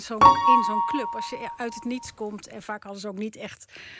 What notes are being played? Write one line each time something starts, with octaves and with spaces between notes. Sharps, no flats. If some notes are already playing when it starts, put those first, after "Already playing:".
A#5 C#6